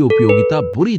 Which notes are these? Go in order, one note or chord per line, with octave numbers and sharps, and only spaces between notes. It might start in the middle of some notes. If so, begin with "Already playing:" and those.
A4
B4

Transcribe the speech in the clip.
उपयोगिता बुरी